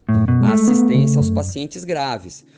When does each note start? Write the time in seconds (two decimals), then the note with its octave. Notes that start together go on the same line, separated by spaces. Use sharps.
0.09 A2
0.15 F#2
0.28 B2
0.41 G#3
0.48 A3
0.68 B3
0.94 C#3
1.20 F#2